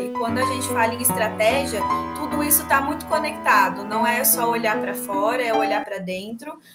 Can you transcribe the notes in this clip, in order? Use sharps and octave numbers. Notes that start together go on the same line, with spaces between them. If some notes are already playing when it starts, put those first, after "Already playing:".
Already playing: B3
B5
G2
C6
B3
F#3
E2
B5
E2 C6
E2
E2
A3 B5
C4 A5
A3
E3
B3
D4
D4 G5